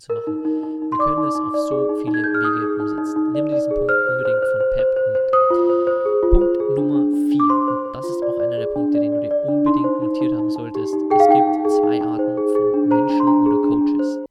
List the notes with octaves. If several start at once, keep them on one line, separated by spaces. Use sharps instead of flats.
A#4
D#4
D#4
D#4
D#4
C6
D5 D6
D#4
D#4
D5
G#4
D#4
D#4
G#6
G#4 G6
F6
D#4 D#6
G#4
D#4
D#4
D#4
D5
D5
G#4
C5 F6
C5
C5
C5
C5
C5
C5
C5
C5 D#6
F4
C5
C5
G#4
F4
C5
G#4
D4
D4
D4
D4
D6
C5 C6
C5
C5
F4
D5
D5
G#4
D4
D5
D5
D5
D4
D#4 C6
C5
D#4
D#4
D#4
D#4
G4
D#4
G#4 G5
F5
D#4 G5
D#4
G#4
D#4
D#4
C5
G#4
G#4
D4
C5 A#5
D4
C6
D4 A#5
G#4
D4
D4
C5